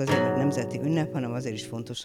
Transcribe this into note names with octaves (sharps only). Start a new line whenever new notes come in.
G#2 B2 F#3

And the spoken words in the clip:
azért, mert nemzeti ünnep, hanem azért is fontos